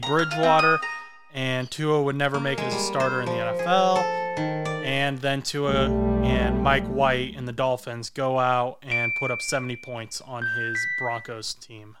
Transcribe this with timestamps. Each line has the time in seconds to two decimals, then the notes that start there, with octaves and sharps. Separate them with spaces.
0.03 A#5
0.19 F6
0.31 F4
0.43 C4
0.59 D#6
0.82 A#5
2.34 A#3
2.58 G#3
2.72 G3
3.00 C5
3.26 F3
3.59 G#4
3.96 A4
4.37 D#3
4.65 D5
5.65 B1 G3 A3
8.92 D7
10.42 G6
10.75 B6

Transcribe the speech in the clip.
Bridgewater, and Tua would never make it as a starter in the NFL. And then Tua and Mike White and the Dolphins go out and put up 70 points on his Broncos team.